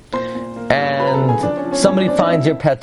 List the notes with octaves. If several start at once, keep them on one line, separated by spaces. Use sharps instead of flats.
A#2 C5 C6
A#2
A#3
G2
F#3 B4 B5
A#5
A4 A5
C#3
G#4 G#5
F3 D4 D5
C#4 C#5
F3
C#4 C#5
A2 C#4 C#5
D4 D5
C4 D4 D5
D#4 D#5
F2 E4 E5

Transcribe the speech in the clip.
And somebody finds your pet